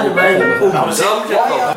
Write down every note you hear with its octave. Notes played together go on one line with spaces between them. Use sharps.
C#5
A#4